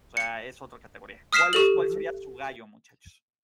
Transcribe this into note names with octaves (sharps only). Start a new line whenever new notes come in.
C#7
D#6 F6 B6 C7 E7
G4 A4 F#7